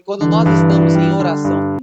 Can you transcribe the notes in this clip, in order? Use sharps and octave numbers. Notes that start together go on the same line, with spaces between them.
D3 E3
G2
D4
G3
D3
G2